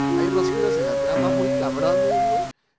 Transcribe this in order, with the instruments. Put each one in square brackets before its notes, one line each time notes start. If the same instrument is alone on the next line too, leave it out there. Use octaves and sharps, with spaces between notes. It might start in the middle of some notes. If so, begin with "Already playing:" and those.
Already playing: [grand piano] C#3
[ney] F4
F#4
A#4
C#5
[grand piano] C3
[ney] C#5
F5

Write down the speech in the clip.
Hay unos giros en la trama muy cabrones, güey.